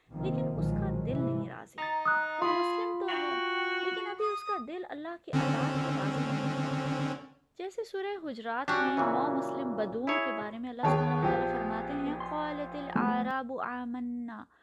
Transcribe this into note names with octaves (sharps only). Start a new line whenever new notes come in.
A#1 C3 D#3 F3 A#3 C4
B1 A#2 D#3 F3 F#3 G#3
F1 G#2 C3 E3
D#4 A#5 A6
D#6 F#6
F4 G#4 B5 C6
F#4 G5
D#6
D3 C4 C#4
C#4 D4 F#4 G4
A#2 C#3 E3
E4 G#4 C#5
D#2 B3 G#4 C#5 G5 A5
A#1 F3 G4
C6
A3 G#5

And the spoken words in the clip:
لیکن اس کا دل نہیں راضی۔ وہ مسلم تو ہے، لیکن ابھی اس کا دل اللہ کی اطاعت پہ راضی نہیں ہوا۔ جیسے سورہ حجرات میں نو مسلم بدوؤں کے بارے میں اللہ سبحانہ وتعالی فرماتے ہیں، قالت العراب آمنا